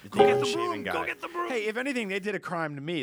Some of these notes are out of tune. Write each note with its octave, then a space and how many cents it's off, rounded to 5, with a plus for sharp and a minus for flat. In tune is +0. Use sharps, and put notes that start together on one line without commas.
G#4 -25 C#5 +5 G5 -5